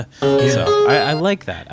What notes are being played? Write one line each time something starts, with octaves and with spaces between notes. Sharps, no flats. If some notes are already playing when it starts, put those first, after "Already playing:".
C#3
C#5
G#4
F5